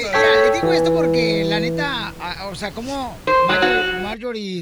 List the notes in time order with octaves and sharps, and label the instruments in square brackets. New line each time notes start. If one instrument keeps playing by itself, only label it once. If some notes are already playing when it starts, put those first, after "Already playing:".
[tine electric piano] A4 C#5 G5 B6
E3
[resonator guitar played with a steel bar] C5
F#3
F#4